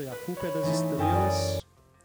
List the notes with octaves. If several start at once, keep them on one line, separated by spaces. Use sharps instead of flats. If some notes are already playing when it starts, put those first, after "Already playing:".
B4
C#5 B5
E3 G#3 A3 D#4 E4
F#2 E4 A4 G5 G#5 D#6
F#3 G#4 D5
D7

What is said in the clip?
aí. A culpa é das estrelas.